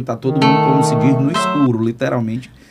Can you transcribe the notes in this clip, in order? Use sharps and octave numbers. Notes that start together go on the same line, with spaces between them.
D#3
A3
F#3 C5 E5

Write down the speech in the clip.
Está todo mundo, como se diz, no escuro, literalmente,